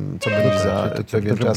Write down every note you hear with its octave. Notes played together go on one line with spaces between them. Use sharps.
C#5
C5
D#5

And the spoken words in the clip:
co będzie No za tak, czyli pewien czas.